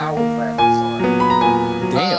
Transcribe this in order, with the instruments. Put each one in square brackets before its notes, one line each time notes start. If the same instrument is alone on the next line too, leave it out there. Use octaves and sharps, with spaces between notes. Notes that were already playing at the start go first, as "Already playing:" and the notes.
Already playing: [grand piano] D#3 A#3
A#3
A#2 G#5
F#3 B3
B5
A#5
A#2 G#5
F#3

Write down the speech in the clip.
I was laughing so hard. Damn.